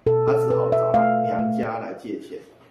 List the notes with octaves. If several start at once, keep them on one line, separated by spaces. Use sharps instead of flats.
B2 A4
A4
B2 B4
E5
A3 F5
A3